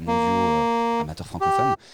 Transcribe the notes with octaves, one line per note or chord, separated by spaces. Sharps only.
A#3
G4